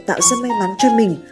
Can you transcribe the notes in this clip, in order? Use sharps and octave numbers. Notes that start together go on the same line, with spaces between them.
C#6
A#5
G#5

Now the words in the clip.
tạo ra may mắn cho mình